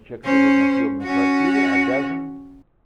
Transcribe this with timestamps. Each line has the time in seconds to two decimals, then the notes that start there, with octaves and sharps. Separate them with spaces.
0.24 C#4 C5
1.03 C#4 F#4